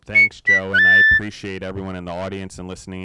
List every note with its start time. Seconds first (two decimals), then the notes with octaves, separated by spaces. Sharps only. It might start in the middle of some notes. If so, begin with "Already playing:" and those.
0.15 C#7
0.47 B6
0.74 F#6
0.79 A6